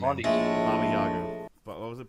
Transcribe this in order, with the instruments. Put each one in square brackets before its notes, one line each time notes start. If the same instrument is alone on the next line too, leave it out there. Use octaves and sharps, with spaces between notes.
[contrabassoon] A#1 [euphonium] A2 [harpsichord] G#3 [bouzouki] A3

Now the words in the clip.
Bundy. Baba Yaga. But what was it?